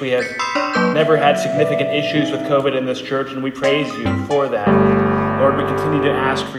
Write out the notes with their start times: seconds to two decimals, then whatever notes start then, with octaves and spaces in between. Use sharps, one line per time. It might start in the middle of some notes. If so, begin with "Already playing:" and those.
0.19 G6 A6 B6 C#7
0.39 B5 C6 D#6 E6 B6 C7
0.55 D4 C#5 D5 C6 C#6
0.74 F#3 A#3 B4 D6 G6
0.99 A#3 D5 E5
1.26 F#3
1.55 B2 B4 D5
2.15 C4 D#4 G#4
3.63 C4 C#5 D#5 C6 E7
3.90 D#6 A6
4.05 G2 G3 C4 F6 B6
4.30 D5 G#5
4.66 G1 G3 A3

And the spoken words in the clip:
we have never had significant issues with COVID in this church, and we praise you for that. Lord, we continue to ask for